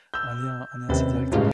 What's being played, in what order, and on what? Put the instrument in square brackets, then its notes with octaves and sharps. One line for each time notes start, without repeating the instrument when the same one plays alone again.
[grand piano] E6 G6
[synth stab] D#2 C3 D#3 [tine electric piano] C4 C#4 B4
[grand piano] G1 C#3 F5 [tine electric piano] A2 G#3 [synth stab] F#3 F4 G4